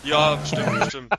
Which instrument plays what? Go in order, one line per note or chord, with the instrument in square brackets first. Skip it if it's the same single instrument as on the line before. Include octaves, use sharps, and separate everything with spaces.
[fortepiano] G#1 D2 G5
[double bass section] B2 E3 [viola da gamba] G3 A3 A4 [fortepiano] D#5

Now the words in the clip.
Ja, bestimmt, bestimmt.